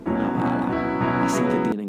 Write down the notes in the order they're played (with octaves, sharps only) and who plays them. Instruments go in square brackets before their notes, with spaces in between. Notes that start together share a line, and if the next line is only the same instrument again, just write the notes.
[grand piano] B2 F#3 C#4 E4
B2 F#3 C#4 E4
B2 F#3 C#4 E4
B2 F#3 C#4 E4
C#3 F#3 B3 E4